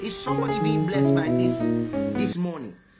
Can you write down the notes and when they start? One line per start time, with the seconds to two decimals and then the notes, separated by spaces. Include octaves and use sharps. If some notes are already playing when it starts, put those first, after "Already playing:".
Already playing: G4
0.27 C#3 G#4
0.38 A#4
0.48 G#4
0.60 D#3
0.94 C#3 G#4
1.05 E4
1.15 D#4
1.27 B2 E4
1.43 E4
1.59 A#2 D#4
1.93 G#2 C#4
2.15 B3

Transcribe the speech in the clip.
Is somebody being blessed by this this morning?